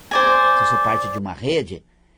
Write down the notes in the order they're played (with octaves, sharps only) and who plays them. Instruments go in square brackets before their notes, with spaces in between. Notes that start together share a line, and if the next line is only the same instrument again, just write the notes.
[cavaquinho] C5 D5 G#5